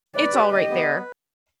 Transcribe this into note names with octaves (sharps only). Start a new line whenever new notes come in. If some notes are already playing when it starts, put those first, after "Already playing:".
B4 D5
G4
G4 D#5
B3
B4